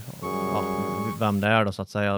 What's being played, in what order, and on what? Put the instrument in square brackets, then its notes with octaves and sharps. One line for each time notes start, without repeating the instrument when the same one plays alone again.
[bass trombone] F#2 [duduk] G3 [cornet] G#4 [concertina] C#6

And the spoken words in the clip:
ja, vem det är då så att säga.